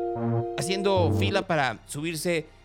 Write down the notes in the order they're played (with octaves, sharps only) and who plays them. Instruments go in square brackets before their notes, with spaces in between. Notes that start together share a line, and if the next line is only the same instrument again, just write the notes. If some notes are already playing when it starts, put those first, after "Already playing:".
Already playing: [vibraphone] F4 A#4 F5
[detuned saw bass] A#2
[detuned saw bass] G2 [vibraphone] A3 E4 A4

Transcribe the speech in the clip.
haciendo fila para subirse